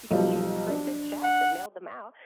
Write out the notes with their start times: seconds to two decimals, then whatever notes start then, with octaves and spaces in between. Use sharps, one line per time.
0.11 B1 F3 G3
0.68 D4
1.23 F#5